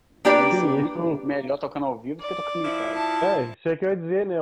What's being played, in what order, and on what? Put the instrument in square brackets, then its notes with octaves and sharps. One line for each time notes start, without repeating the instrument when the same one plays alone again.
[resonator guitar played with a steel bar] A#3 D4 G4 B4 D5
[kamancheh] D5
[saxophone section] F3 E4
[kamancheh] A5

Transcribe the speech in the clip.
E eu me Sim, sinto isso... muito melhor tocando ao vivo do que tocando em casa. É, isso é que eu ia dizer, né?